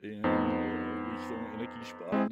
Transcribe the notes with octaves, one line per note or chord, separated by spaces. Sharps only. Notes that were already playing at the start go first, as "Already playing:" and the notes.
F2 B3 D#4 C5
G#3 C4 E4 G#4